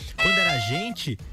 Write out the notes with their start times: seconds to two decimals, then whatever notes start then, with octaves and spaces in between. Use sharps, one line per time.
0.18 E5
0.49 F5